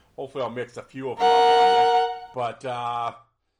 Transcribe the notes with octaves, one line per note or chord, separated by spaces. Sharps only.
A#4 F#5